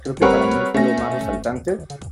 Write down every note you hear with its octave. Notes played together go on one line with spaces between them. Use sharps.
G3 C4 A#4 B4 C#5 F#5
A3 C#4 A#6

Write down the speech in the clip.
Creo que para mí fue lo más resaltante.